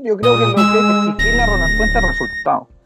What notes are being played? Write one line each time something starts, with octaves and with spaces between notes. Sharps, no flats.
A#2 D#6
G#3 E6
D1 A#6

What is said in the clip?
Yo creo que lo que hay que exigirle a Ronald Fuentes es resultados.